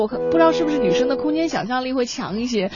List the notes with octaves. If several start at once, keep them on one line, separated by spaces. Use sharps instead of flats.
E2 E3 B3 B4